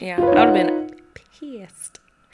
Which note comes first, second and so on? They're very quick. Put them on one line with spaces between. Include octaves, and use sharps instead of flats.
F4 B4 C#5 D#4 F#5